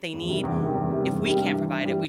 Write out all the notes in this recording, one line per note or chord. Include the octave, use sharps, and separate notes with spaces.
E2
C3 D#3 G3
E2
C3 D#3 G3
E2
C3 D#3 G3
E2
C3 D#3 G3
G2
E3 G3
G2
E3 G3